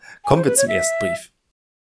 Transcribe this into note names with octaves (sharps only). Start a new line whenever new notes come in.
G#5
C5
B4
C#5
E5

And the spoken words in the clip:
kommen wir zum ersten Brief.